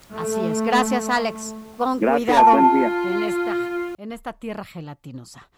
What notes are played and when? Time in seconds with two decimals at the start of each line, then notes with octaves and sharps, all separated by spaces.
0.11 A3
2.37 F4 A5